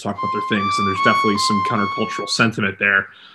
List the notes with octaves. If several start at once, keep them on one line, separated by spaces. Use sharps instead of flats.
C6
D6
C#6
C6
C#6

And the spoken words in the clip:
talk about their things, and there's definitely some countercultural sentiment there.